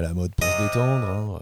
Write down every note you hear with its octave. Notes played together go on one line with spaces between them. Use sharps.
C3 D#5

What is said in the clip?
la mode pour se détendre. Hein.